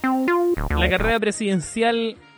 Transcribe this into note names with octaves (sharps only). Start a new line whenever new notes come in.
C4
F4
D1
D2
D1